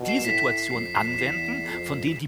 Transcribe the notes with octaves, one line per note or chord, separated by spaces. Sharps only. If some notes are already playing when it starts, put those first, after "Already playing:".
Already playing: B2
C7 E7
A2 B6
F2 C7
C7 E7
E2 C7 E7
F2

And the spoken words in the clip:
die Situation anwenden, von denen die